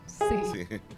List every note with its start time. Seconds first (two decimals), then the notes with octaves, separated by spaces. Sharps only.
0.21 G#4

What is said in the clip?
Sí. sí.